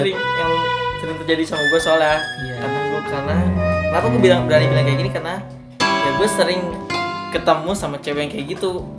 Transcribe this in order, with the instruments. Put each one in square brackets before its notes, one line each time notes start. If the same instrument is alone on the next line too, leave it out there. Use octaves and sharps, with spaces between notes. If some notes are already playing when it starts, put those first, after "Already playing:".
[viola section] B4
[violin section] A6
G#6
[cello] G#4
F2 F#3
D#5
B2
C3 C#5
[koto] G3 E4 C#5 A5
F4 F5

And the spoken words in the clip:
sering yang sering terjadi sama gue soalnya. Iya. karena gue karena kenapa gue bilang berani bilang kayak gini? Karena ya gue sering ketemu sama cewek yang kayak gitu.